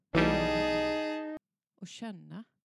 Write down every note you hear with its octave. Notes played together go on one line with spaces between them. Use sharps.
B1 E3 G3 D#4 G#4 A5